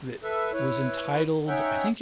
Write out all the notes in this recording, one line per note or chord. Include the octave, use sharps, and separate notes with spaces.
A4 B4 E5
E4 B4 C#5
C#4 D#4 C#5 E5 F#5 G5